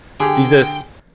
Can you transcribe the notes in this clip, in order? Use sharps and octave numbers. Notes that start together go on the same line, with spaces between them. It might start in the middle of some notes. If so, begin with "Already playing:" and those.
D3 G4 G#4 G5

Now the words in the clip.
Dieses,